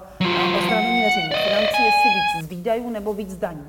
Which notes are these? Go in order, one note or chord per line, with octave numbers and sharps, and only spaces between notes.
F#3 F4
F#5
D5 D#5
G#5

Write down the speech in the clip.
ozdravení veřejných financí, jestli víc z výdajů nebo víc z daní.